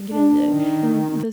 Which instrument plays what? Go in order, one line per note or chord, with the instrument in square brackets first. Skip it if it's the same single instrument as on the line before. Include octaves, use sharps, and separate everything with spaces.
[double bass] D4
D#3